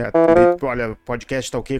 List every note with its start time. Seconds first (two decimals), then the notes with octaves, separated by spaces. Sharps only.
0.14 E3
0.28 E3
0.35 F3